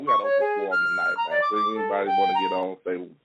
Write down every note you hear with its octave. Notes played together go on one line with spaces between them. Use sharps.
C#6
C#5
G#4
F6
A#5
D5
D6
D6
A4
G5
A#5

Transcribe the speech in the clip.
We got open forum tonight, man. So anybody want to get on, say,